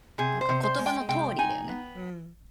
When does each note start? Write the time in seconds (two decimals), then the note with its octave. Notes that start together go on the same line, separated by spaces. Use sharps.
0.18 C3 G#4
0.41 C5
0.49 C3
0.63 C5
0.79 G#3
0.86 G5
1.09 C3 G5
1.38 D#4 G#5
1.69 B3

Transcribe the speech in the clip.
なんか言葉の通りだよね。うん。